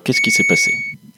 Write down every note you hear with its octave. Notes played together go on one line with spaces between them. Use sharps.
C#7